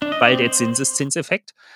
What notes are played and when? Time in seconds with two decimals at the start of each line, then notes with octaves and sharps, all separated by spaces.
0.02 D4
0.12 D#5
0.22 D5
0.32 C4
0.42 C5